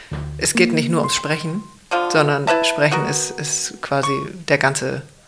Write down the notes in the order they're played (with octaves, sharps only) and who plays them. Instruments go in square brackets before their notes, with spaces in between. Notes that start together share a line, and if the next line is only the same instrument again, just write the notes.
[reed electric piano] D2
A#3
C6
[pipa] D3 F3 F4
E4 B4 E5 A5
B3 F#4 A#4
C#6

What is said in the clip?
Es geht nicht nur ums Sprechen, sondern Sprechen ist, ist quasi der ganze